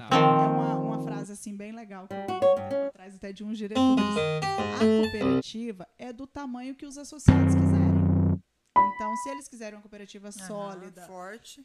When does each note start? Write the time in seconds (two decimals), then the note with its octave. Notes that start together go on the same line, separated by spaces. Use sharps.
0.11 D#3 F3 C4
2.11 G3
2.28 F#4
2.42 C#5
2.56 G2
2.71 C#4
3.76 C4
3.97 G#3
4.16 D#3
4.42 G4
4.58 G#2
4.80 A3
5.03 A5
5.21 C2
7.28 F#2 D#3 C4
8.76 B5